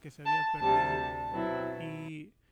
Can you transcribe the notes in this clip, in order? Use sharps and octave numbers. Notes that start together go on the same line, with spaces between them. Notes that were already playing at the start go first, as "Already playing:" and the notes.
A5
D2 C3 G3 A5
B2 F#3 C4 E4